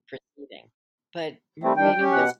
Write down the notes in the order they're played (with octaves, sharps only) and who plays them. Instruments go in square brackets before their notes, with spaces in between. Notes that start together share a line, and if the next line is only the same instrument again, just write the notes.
[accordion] G3 A3 C4
[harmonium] D#3 G3 D4 [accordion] G5
[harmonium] C#4 G4
[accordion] B2 F#5